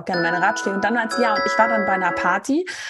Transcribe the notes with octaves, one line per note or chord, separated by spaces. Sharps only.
B3 E4 A4 E5 F#6 A6
B3 E4 A4 E5
C#4 F#4 A4 C#5 E6 G#6
G#6 B6
C#4 F#4 A4 C#5
E4 A4 C#5